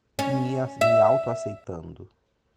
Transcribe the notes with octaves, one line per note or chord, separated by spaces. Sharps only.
C#4
E5